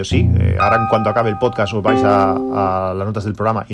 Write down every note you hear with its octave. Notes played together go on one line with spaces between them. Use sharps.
F2 A#2
G5 D#6
C4 G4